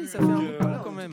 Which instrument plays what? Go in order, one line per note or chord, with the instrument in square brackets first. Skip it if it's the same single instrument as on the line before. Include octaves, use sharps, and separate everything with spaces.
[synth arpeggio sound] C3 D#3 F#3 [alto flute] D#4
[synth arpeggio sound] C3 D#3 F#3